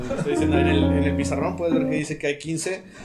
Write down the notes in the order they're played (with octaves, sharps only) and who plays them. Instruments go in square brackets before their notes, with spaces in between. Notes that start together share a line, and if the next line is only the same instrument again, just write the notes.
[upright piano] F4
[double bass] F2 [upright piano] D#4
[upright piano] F4
D#4
C#4
C4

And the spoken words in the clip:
estoy- estoy diciendo, en el, en el pizarrón puedes ver que dice que hay 15